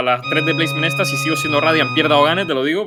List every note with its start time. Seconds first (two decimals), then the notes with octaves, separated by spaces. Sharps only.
0.24 C#3 D#6
1.44 B2